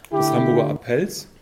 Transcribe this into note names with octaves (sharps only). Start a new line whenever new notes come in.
D3 A3 E4 G4